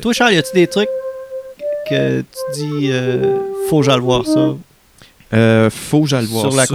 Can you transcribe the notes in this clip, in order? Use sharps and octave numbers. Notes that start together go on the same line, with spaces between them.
C5
A#4
C5
D5
D#5
C5
A4
G4
G4
F#4
G4
A4
F#4
D#4